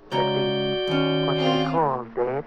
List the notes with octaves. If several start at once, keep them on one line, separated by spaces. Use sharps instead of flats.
C#2 F#4 C#5 D5 A#5 G6
D#2 C#4
C4 F4 G#4